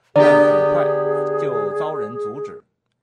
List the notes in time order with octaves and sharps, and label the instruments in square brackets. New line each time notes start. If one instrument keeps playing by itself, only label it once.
[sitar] D3 B3 G4 [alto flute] G#4 [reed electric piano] D5